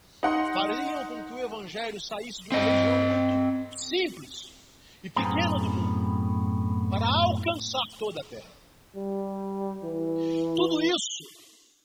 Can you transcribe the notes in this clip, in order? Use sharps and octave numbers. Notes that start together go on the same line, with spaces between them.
D#4 F#5 C6
C4 D#5
F#2 A2 B3 C4 G#4 A#5
G3
E3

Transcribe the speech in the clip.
fariam com que o evangelho saísse de uma região muito simples e pequena do mundo para alcançar toda a terra. Tudo isso